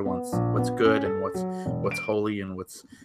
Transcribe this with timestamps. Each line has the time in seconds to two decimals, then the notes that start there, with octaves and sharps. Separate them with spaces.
0.06 B3
0.33 A#1
0.58 B3
0.85 C#4
1.05 A4
1.34 F#3
1.66 E1
1.91 D7